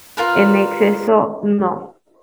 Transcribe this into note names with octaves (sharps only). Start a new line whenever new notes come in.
F4 A#4 B4